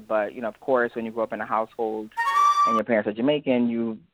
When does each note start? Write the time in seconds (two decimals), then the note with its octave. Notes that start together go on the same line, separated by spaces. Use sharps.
2.17 A#5
2.25 C#6
2.33 D6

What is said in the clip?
But you know, of course, when you grow up in a household and your parents are Jamaican, you